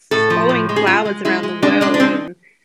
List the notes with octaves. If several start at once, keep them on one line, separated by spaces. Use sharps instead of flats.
A2 A4
F3
A2
G#3
G#4
G#3 F4
G#3
G#3 E4
G#3
G#3 D4
G#3 D4
D4
G#3 C4